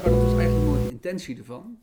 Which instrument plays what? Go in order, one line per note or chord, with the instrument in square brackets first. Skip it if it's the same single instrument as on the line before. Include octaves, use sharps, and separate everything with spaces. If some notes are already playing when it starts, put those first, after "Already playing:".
[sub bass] A#1 [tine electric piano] A#2 [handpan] G#3 F#4 B4